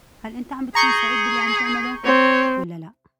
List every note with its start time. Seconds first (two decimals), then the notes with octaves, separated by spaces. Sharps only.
0.75 G#4 A#5 C#6 G6
2.05 C4 C#5